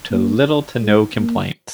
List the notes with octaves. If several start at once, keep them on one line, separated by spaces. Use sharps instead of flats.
A#3
G#3
A#3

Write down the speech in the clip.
to little to no complaints.